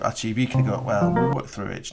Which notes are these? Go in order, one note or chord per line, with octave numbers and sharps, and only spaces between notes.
C3
F3
A#3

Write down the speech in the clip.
Actually, if you can go, well, we'll work through it.